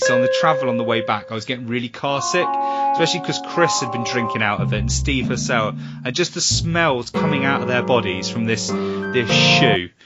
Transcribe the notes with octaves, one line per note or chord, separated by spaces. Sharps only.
C5 G#6
A#3 F4 F#4
C#4 F#4 C#5
F#5 G#5
D4 G#4 E5 C6
F#3 G3 C#5
D#4 C5 G5
C3 F#3 G#3 A3
C2
D3 G#3 A#3 C4
B1 A2
G#2 F#3 B4 D6
G2 E4 D6
G6
A#2 D3 F3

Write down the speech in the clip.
So on the travel on the way back, I was getting really car sick, especially because Chris had been drinking out of it and Steve herself, and just the smells coming out of their bodies from this this shoe.